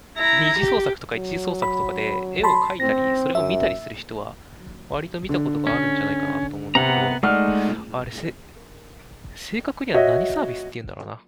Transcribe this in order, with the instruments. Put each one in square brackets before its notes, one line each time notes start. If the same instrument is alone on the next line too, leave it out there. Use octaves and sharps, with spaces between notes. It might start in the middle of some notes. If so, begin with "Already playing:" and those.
[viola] E4 A#5
G4
[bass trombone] F#3
[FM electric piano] B5
A5 B5 C6
[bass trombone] C4 [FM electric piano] A#6
[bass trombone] F#2 [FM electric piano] E5
[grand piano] D3
[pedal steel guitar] C#4
[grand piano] C3 [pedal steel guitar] B3 F#5 A#5
[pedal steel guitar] G#3 A3 D#4 [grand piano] D5 F#5 F6
[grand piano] F#4 C#5 D#5 E5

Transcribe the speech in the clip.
二次創作とか一次創作とかで絵を描いたり、うんそれを見たりする人は、割と見たことがあるんじゃないかなと思うんだけど、あれせ、正確には何サービスって言うんだろうな。